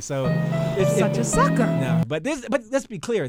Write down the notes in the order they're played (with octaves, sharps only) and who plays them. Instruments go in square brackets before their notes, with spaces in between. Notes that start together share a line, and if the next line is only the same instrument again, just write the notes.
[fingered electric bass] C#3 E3 G#3 [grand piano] D#5
[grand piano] E5
[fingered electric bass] C#3 E3 G#3 [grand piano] D5
[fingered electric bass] E3 G#3 C#4 [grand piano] D#5
[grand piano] E5
[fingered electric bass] E3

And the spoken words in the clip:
So, it's Such a sucker. No, but this, but let's be clear.